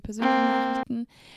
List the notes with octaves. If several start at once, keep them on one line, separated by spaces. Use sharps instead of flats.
A#3 C4